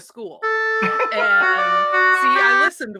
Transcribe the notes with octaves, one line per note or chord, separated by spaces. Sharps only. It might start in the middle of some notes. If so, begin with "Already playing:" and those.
A4
F5
F#4
D5
F#4
C#6
G4